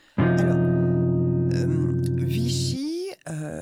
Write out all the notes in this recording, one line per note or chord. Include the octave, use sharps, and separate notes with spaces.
F#2 C3 F3 D#4